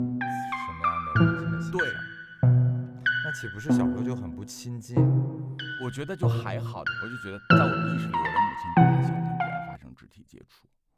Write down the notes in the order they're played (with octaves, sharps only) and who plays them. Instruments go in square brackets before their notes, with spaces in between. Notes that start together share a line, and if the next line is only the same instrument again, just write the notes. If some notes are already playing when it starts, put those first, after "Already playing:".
Already playing: [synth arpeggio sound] B2
G5
C6
D6
A2 E3 F6
F#6
B2
F#6
B2
C3 D#3
F#6
A#2
F6
A2 E3 E6
A#5
A5
A#5
C3 E3 F#5
F5